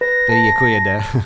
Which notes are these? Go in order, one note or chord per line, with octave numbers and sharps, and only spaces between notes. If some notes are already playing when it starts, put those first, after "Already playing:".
B4 A#6
A5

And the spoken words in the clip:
který jako jede